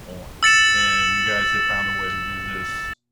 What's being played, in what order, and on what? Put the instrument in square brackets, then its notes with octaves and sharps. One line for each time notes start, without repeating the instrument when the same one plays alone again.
[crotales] E6 A6 C#7 E7